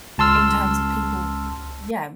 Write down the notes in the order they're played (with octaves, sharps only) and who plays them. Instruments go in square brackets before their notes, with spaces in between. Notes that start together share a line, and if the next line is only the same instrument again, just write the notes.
[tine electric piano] C#2 A5 C6 E6 F6